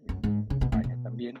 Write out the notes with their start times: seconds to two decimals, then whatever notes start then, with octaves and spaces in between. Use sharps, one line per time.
0.09 F#2
0.23 G#2
0.50 C#3
0.61 B2
0.72 A2
0.84 B2